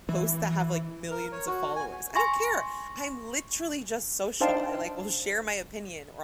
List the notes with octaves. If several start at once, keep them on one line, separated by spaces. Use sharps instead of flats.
E3
A#4
C#5
F#4
G#5
G#5 C6 C#6 A#6
D4 D#4 C5 F5 G5 A5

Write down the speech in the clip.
posts that have like millions of followers. I don't care. I'm literally just social. I like will share my opinion or